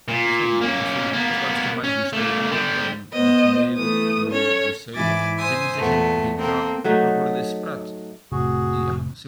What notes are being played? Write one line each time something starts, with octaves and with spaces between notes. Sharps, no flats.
A#2
A#3 C#4
A#3 B3
C#4
A3 A#3
D3 G3
B3 C5 D#5
E3 A3 D#6
C#4 A4 C#5
G#2 E3 E4 G#5 D6 A6
C5 E5 G#5 D#6
E2 A#2 A3 B3
A#3 C4 A4 A#4
F#3 A3 D#4 F#4
F1 A2 C3 F#4 G#4